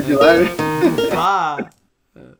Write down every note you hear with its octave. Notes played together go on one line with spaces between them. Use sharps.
A#4
F3
D#3
D#2
A#4
E2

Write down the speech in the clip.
de lá, né? Bufar.